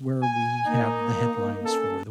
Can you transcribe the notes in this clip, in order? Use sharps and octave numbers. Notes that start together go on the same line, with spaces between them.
G#5
A#3 D#4
C#4 A4